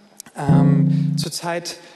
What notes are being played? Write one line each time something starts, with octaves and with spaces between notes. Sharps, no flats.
D3 F3 C4